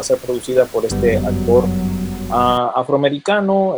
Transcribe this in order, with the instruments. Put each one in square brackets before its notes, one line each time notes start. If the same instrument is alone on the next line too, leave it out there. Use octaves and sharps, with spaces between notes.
[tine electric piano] G1 G3 B3 [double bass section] F#2 F#3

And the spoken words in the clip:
a ser producida por este actor ah, afroamericano,